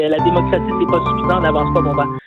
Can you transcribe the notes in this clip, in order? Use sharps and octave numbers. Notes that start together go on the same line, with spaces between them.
C2 A5
C3 B5
A3
F#3 D6
C2 C6
A3 D6
C2 C6
A3 C6
D2 C6
C3 D6
C3 C6